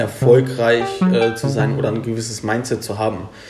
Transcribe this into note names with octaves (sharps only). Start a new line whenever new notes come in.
C3
G4
F#3
G5
C#3
C#3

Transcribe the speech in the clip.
erfolgreich äh, zu sein oder ein gewisses Mindset zu haben.